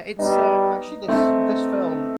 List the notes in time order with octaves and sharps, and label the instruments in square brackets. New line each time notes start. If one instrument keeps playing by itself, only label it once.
[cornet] G3 [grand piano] B3 D#4
[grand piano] A3 C4